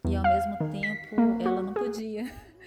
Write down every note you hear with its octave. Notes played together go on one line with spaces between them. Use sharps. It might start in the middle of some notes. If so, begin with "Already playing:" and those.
E2
F5
D#3
B6
A#3
F#4
G#4